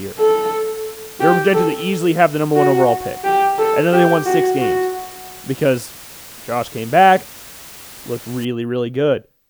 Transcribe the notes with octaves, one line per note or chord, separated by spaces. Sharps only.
A4
G4
A4
F#4
G4
A4
G4
F#4
F#4